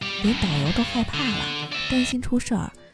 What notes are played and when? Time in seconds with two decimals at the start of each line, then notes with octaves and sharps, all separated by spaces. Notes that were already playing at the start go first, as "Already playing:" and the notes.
0.02 G3 G4
0.24 F#2 A2
0.66 G2
1.14 D3
1.72 D5 E5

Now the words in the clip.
连导游都害怕了，担心出事儿。